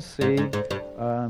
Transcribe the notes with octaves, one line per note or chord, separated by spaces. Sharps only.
G#2
G#2
G#2
G2